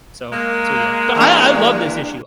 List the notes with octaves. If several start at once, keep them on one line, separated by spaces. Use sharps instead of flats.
G#3 A#3
E2 G2